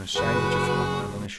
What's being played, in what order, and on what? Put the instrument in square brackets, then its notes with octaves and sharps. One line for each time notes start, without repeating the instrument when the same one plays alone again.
[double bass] F#1 F#2 [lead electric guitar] F#4 [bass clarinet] G#4 [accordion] B4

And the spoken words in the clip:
een cijfertje veranderen en dan is